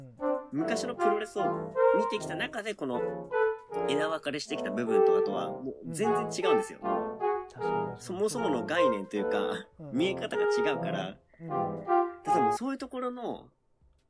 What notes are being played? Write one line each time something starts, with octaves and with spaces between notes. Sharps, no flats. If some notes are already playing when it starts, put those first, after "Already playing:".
C4 D4
G2 D3 F3 A3 E4 F#4
F4 G4
G2 E3 A3 F4 G4
A#4 C5
F2 C3 D#3
D#2 C#3 F3 A4 B4
A4 B4
F#2 D3 F3 G#4 A#4
B2 F#3 A3
G4 A4
C#2 C3 D#3 G3 A#3
A2 E3 G#3 F#4 G#4
G4 A4
C#2 B2 F#3 A3 F4 G4
F#4 G#4
G2 E3 G3 B3 G#4 A#4
F#2 C#3 F3 A3 G#4 A#4
A#4 C5
D#2 D#3 F#3 A#3 A4 B4
F2 C3 F3
G#4 A#4
E2 C3 F3
G#2 E3 G3 B3 F4 G4
F4 G4
A#2 F#4 G#4